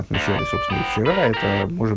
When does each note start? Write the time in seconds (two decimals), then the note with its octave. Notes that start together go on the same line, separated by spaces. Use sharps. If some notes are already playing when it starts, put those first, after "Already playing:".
0.14 D2
0.39 D5
0.70 B3 G5
1.06 A#4 B4
1.34 G4 A#4